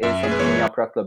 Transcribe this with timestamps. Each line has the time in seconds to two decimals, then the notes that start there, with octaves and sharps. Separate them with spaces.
0.03 F#2 E5
0.23 G#4
0.31 B4
0.40 E3 G#3 C#5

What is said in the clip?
en son Bin Yaprak'la